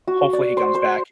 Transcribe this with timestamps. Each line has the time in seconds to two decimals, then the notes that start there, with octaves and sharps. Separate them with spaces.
0.07 F#4
0.33 D5
0.57 C5
0.75 C5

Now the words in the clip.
Hopefully he comes back.